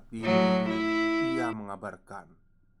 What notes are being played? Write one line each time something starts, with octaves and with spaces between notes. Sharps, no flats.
A2 F#3
E4